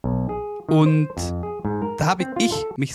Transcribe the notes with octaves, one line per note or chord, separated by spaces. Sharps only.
B1
G#4
D#3
C5
F2
G#4
G#2
A#4
C4
F4
A4